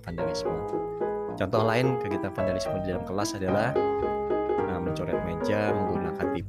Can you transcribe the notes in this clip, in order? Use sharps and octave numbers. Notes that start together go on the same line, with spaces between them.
A#1 A#4 C#5
G#2 G#4 B4
E3 G#4
G#3 G#4 B4
A#1
A#2 G#4 B4
A#3 G#4
E4 G4
D#2 C#5 E5
D#3 D#5 G5
A#3
E4
C#2 D#5 G5
C#3 G#4
G#3 G#4
D#4 G#4
G#4
G2 G4 A#4
D#3
G#3 G#4 B4
B3 A#4 C#5
G#2 G#4
G4
G3
G4
C#4 G#4